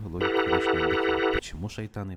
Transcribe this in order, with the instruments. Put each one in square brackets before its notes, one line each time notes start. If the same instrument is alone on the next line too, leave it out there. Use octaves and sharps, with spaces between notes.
[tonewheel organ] E4 G4 A4 B4 F#5 A#5